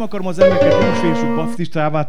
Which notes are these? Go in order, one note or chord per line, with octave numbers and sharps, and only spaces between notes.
C#5
G4
D4
B4
A#3